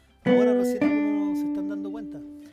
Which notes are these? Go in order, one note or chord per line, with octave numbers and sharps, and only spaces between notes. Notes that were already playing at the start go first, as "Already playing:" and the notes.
B3
D4